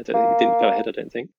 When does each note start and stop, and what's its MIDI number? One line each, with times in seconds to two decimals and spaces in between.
0.14 0.78 58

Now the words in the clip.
I don't think it didn't go ahead. I don't think.